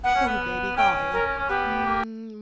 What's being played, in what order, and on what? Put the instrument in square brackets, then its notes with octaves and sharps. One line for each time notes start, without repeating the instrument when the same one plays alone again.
[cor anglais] B3 [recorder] F#5
[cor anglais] C#4
B3
[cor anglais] C#4 [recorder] G5
[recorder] A#4
[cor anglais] C#4
[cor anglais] B3 [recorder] G4
[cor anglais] A#3